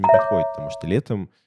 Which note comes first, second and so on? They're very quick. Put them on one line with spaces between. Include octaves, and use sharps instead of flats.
A#5 E5 C#5 D6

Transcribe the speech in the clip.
не подходят, потому что летом